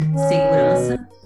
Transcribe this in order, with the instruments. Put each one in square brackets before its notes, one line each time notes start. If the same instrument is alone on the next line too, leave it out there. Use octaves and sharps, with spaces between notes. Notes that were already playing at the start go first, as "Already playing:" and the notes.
Already playing: [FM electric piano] D#3
[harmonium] C#4
B2